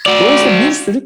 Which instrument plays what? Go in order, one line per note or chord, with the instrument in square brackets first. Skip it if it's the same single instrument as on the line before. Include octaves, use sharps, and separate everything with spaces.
[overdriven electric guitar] F#4 D5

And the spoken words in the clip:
Dolayısıyla bir sürü